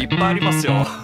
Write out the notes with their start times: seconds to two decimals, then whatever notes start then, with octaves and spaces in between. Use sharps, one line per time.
0.12 D#3
0.17 F3
0.42 D#3
0.68 C#3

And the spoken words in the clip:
いっぱいありますよ。